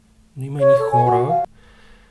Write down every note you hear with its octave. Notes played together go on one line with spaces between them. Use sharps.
C#5
A4
G#5
F#4
F5